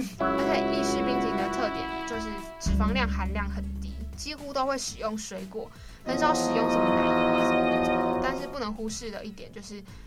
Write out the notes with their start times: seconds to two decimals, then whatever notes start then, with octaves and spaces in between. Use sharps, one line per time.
0.21 C#2 F#3 E4 F#4 E5
2.66 C#2 G3
6.07 E2 F3 F#3 D#5